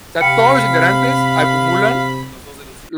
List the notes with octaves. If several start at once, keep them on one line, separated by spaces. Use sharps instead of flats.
C3 F5 G5 B5 C#7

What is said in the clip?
O sea, todos los integrantes acumulan Los dos deducibles.